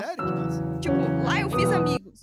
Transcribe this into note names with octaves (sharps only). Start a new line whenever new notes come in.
E2 C#3 F#3 C#4 E6
E2 C#3 F#3 C#4
E2 B2 F#3 B3 D#6